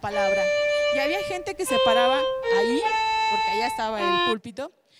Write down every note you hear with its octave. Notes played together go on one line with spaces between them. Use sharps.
D5
C5
A#4
A4
F4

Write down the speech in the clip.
palabra. Y había gente que se paraba ahí, porque allá estaba el púlpito,